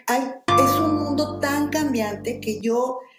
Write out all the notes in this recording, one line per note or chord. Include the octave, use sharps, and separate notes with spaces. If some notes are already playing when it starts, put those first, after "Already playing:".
G1 A3 F4 D5 D6